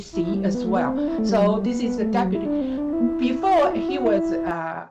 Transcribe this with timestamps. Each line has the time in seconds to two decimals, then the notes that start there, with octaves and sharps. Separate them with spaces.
0.13 E4
0.23 E4
0.34 G3
0.45 G3
0.55 B3
0.65 A3
0.76 B3
0.87 C4
0.97 D4
1.08 E4
1.18 A3
1.29 G3
1.40 F#3
1.50 G3
1.66 B3
1.82 B3
1.98 A3
2.14 G3
2.24 F#3
2.35 E4
2.45 D4
2.61 C4
2.78 D4
2.93 E4
3.64 F#4
3.73 E4
3.89 F#4
4.05 E4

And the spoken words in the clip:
see as well. So this is the deputy. Before he was, uh,